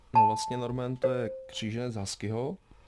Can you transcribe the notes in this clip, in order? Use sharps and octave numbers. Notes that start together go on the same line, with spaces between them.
A5
C5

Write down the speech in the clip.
No vlastně Norman to je kříženec Huskyho,